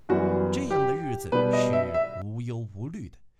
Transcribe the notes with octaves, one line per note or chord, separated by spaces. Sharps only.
F#2 E3 G3 B3 F#4
G4
B2 G3 B3 B4
D#5
E5
E5